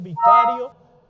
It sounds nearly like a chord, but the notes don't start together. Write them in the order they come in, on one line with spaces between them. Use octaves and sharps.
A#5 E6 F5 D#6